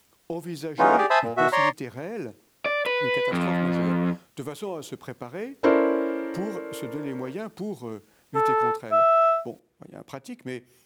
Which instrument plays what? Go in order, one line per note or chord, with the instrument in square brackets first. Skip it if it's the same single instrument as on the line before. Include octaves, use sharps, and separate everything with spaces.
[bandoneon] E3 G#3 B3 C#4 D#4 F4
G4 G#4 D5
C5 E5 G#5 A5 B5 D#6
A#2
B2 F#4 E5
C#5 D5 A#5 C6
[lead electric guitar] D5
B4
F2
[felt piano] C#4 E4 A4 A#4 C5 D5
[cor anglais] A4
E5